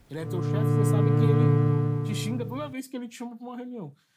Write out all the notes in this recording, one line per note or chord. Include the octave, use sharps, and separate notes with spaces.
A#2 D3